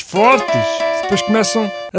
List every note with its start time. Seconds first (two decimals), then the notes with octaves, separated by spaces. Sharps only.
0.16 A#4 C#5
0.24 A4
0.32 G#4
0.40 F4
0.48 E4 D5
0.80 E4 D5
1.03 F#4
1.12 F4 D5
1.44 D5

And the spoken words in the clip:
fortes, depois começam a